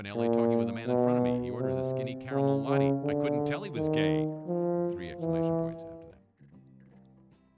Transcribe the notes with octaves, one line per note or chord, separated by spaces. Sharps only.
A#2
B2
C3
C#3
C#3
D3
D#3
F3
E3